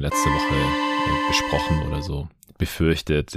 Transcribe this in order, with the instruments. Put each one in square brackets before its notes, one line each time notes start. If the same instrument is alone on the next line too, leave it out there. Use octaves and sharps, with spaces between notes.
[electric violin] D4 [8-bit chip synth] C5 [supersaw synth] A5 B5 [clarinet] C6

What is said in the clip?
letzte Woche äh, besprochen oder so befürchtet.